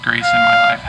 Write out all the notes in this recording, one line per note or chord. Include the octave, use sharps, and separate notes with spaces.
F5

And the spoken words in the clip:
grace in my life